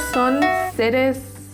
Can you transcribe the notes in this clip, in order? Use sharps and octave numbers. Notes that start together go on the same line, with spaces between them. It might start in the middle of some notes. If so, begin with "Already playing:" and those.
Already playing: B4
E5
F#4